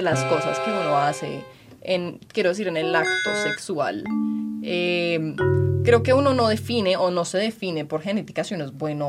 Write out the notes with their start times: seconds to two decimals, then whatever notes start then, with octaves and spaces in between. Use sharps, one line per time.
0.12 C3 C#4 G4 G#4 C5 E5 G5 G6
2.82 F#4
3.03 F#6 G#6 C7
3.26 G#3
4.06 A3 D4
5.38 G2 C#3 E4 F#4